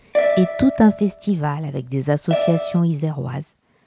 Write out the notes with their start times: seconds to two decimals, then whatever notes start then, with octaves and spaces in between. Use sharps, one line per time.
0.15 D5 E5
2.31 D5 E5